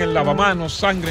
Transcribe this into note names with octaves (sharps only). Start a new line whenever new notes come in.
A4
G3